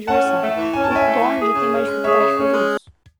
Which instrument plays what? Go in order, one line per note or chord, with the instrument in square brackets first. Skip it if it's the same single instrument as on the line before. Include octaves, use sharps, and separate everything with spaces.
[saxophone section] C#4 [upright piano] F#5 A5
[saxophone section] A2
A3
E3
[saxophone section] C#4 [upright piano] G#5
[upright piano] A5
[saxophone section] A2
[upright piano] E5 G#5
[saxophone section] A3
E3
G#4
C#3
C#4
G#3
[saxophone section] G#4 [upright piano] C#5 E5
[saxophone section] C#3
[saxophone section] C#4 [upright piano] C#5
[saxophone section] G#3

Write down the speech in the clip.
adversário. O Thor já tem mais dificuldade de fazer isso.